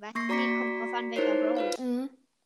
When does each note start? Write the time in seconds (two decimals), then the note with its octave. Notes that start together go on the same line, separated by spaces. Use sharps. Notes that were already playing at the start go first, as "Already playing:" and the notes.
0.15 A#3 C#6 A#6 C7
0.29 F#4 D5 A#5 D6 B6 C#7
1.16 D#4 E4 A#4 C5 C#5 C7
1.57 F4 B4 F5